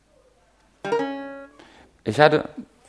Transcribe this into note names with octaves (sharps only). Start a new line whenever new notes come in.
G3
A#4
C#4